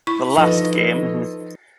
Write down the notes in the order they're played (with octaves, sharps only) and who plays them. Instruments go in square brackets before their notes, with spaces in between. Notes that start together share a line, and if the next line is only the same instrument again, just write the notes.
[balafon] E4 C#6
[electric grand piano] F3 A4 D#5 [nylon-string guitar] D#4 B4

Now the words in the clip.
The last game, Mhm.